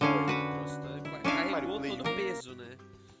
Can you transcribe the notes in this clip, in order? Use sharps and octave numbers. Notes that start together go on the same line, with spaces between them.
D3 C#4 F5
F#4 B4 F#5
E4
C#4 D4 E4 F5 G#5
A#3 A#4